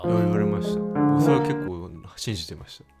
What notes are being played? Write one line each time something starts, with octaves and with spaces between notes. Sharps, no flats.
F3
G#3
G#3
D3
A#3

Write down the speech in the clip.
いや言われました。僕それは結構信じてました。